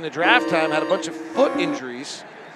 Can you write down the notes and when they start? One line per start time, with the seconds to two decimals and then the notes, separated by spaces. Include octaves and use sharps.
0.22 D#4 E4 A#4 C5 D5 A#5
1.35 C4 F4 C#5
1.55 D4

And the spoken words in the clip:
the draft time had a bunch of foot injuries,